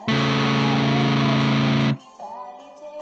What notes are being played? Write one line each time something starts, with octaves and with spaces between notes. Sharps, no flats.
C#3 A3